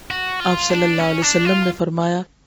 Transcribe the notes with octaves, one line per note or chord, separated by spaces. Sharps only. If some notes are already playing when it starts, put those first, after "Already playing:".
F#4
F4
D4
C#4
D4
F4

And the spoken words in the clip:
آپ صلی اللہ علیہ وسلم نے فرمایا